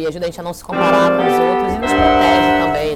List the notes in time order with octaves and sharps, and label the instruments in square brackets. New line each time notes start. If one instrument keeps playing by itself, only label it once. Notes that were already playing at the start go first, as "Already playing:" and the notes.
[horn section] G#2 F3 G3 C4 A#4 D5
B3 G4 A4
G2 A#4 C5 E5 F#5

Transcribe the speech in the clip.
E ajuda a gente a não se comparar com os outros e nos protege também,